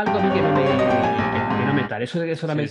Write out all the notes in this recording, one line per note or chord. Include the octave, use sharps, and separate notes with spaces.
G2 G5
G5
G#1
C#5
G3 F5
G2 C5
C#5
G#1
D#5
G#1 G5
G3 G#5
A#1
A#1
G#2